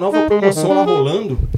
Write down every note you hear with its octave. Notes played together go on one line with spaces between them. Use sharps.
D#4
G#3
G3
D#3
D4
G#4